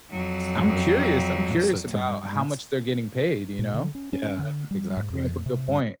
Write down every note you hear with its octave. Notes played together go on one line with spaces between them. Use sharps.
F2 F#3
A#2
D3
C#4
C#4
D3
G3
G#2
F2
C3
G2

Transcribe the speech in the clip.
I'm somewhere, like, curious i'm curious about how minutes. much they're getting paid you know Yeah, bring exactly. up a good point.